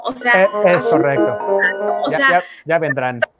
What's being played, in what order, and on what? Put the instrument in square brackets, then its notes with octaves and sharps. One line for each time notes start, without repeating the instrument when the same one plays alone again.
[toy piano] C5
C6
[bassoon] G#3
[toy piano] C5
[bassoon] A#3
[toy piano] F5
[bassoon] G#3 [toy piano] C5
[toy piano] A#5
[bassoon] G3
[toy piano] C5
[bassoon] G#3
[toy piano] F5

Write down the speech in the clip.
O sea, es, correcto. O sea, ya vendrán